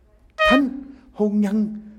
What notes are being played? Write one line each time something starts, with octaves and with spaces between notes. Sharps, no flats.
D#5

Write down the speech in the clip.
thánh, hôn nhân